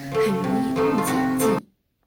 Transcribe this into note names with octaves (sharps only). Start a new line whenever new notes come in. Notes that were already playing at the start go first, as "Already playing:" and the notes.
Already playing: C#3
F3 A3
C3
F3 A3 D#4
F4
C3 F#4
F3 A3 D#4